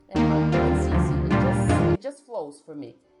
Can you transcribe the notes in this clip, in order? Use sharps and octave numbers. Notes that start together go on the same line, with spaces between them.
D#2 D#3 A#3
D#2 D3 G3 C4 F4
D2 C3 F3
A#2 G3 D4 F4
F2 D#3 G#3 D4 F4